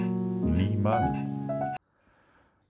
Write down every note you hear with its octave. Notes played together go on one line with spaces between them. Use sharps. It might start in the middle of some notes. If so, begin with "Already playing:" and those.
Already playing: A#2 F#3
A#2 G#3
F#5
C#3 G#3 G#5
E5
F#5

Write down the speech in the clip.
Niemals.